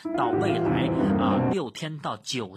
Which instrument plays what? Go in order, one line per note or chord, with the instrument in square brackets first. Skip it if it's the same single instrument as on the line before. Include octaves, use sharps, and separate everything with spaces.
[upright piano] E4
F4
F#4
A2 G4
E3
F4
E2 C3 E3 E4
E4
C4
G2 D3 B3
A#3
C4
B2 C4